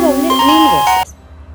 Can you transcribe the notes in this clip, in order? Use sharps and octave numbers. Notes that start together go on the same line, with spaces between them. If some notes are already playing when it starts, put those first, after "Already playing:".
Already playing: C4 F#4
C6
A#5
G#5 C6
F#5 A#5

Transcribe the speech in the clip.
lo hablé mil veces.